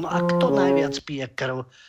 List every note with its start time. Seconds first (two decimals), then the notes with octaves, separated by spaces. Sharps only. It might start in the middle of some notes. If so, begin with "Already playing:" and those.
0.12 F3
0.48 C#3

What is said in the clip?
No a kto najviac pije krv